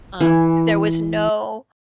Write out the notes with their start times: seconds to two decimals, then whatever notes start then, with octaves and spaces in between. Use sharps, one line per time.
0.20 E3 G#5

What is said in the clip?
um, there was no